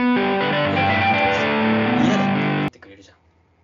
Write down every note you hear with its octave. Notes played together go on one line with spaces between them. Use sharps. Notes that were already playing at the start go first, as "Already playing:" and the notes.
Already playing: B3
G3 G4
D3 B4
D5
G2
G5
A2 E5
G5
D4 G5
B4
A3 D5
A2
B3
G3
D3